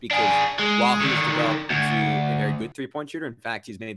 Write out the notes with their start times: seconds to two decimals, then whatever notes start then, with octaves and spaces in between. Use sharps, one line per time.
0.11 D4 G#4
0.59 G#3
1.00 D3 D#3
1.70 D2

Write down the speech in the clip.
because while he has developed into a very good three point shooter, in fact, he's made